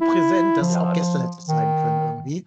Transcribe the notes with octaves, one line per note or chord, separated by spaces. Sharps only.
E4
F3
D#3